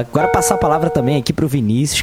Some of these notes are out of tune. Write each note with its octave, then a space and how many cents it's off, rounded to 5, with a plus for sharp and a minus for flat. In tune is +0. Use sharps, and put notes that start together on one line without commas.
A#4 +0 F#5 +0